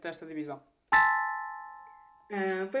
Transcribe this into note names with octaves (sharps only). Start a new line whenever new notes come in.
G#5 A5 C6 E6 A6 B6